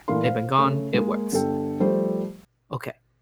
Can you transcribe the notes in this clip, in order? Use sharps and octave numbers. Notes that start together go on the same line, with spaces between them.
A#2 E3 A3 A#4 F5 C6
C5 F5
C#3 A3
G#3 A#3
G1 D3 A4 G5
F3 G3 A3 C5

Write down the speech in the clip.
they've been gone, it works. Okay.